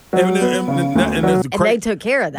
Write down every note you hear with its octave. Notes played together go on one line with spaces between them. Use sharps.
F#3
B3
C#3
D2
F#3